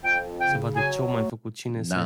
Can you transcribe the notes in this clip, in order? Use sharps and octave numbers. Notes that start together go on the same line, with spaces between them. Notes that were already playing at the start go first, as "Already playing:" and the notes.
F2 G5
C#3 G5
F#3 G#5
A3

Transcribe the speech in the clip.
Să vadă ce au mai făcut cine Da.